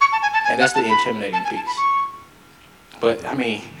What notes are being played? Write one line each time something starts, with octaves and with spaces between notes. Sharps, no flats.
C#6
A5
G#5
A5
G#5
F#5
A5
B5
A5
G#5
A5
B5
C#6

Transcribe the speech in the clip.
And that's the intimidating piece. But I mean,